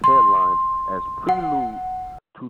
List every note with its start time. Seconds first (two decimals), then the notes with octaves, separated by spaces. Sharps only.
0.04 C6
1.29 F#5